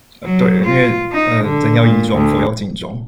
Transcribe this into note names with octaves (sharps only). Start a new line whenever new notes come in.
F#3
F4
D#4
D3
A#2
D2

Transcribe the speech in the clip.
呃，对，因为呃，人要衣装，佛要金装。